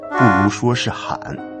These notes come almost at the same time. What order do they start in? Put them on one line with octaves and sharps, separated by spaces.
D4 F#4 F4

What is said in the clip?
不如说是喊，